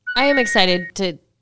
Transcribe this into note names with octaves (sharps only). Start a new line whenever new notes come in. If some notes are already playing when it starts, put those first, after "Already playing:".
F#6
C#7
A#6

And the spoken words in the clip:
I am excited to